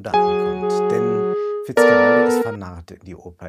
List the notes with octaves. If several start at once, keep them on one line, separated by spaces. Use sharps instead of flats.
F#3 G#4 G#5
G#4
B3 A4 A#4 D5